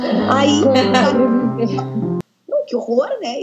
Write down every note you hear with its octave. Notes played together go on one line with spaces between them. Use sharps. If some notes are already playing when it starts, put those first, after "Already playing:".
Already playing: B3
G#2
G#2
G3
C4
C3
C3
F3